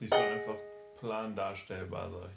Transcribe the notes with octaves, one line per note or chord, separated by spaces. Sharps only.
G#4 D#5 F#5